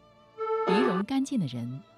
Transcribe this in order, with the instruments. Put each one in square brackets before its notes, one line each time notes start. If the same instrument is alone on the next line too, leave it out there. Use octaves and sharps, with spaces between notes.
[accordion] A4
[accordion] E2 A5 D#6 [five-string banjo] F4 F#4 G#4
[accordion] G4